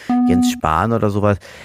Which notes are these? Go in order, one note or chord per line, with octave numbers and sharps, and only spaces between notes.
B3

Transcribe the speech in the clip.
Jens Spahn oder sowas